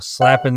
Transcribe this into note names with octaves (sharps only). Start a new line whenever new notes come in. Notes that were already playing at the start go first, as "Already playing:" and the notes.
F#5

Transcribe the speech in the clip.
slapping